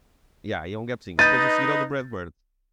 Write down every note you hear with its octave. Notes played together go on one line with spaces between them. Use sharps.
D#4 B4 D#5 G6 A6 D#7